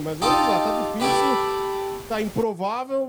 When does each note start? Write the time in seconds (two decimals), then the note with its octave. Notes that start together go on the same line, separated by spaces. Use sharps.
0.22 D#4 F4 G4 A4
1.00 A3 E4 G4 B4